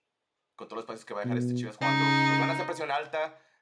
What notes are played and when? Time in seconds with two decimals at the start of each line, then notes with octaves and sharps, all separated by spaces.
1.25 B2
1.81 C#3 D#4